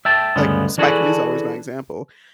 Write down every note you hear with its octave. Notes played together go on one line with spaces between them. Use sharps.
E5 G5 A5
D2 G2 C#3 G3 G#3 B3
E3 D4 F#4 G#4 A4 B4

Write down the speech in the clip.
like Spike Lee's always my example.